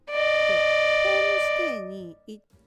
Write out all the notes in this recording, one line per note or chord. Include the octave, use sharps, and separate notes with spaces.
D5 D#5